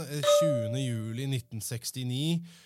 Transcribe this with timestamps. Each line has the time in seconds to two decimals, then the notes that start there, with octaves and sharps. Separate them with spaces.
0.23 D5 D#6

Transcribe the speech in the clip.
eh, 20. juli 1969